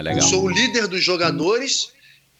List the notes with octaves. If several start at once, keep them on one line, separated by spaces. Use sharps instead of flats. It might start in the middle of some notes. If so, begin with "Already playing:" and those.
F#2 C#3 E3 F#5
G#5
G#5
A#5
C#3 E3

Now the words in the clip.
legal. eu sou o líder dos jogadores